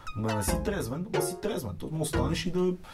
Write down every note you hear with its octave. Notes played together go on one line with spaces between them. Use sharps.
D#6
E5 A5 A#5 E6 F#6
G#1 D2 G#2 E3 C5 G#5
F4 F#4 G#4 A#4 C#5 F5
G#1 F2 D#3 E4 A#4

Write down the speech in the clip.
Ма не си трезвен, ма си трезвен. То може останеш и да